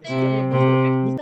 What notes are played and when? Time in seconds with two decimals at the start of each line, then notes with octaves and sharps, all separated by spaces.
0.09 C3
0.52 C3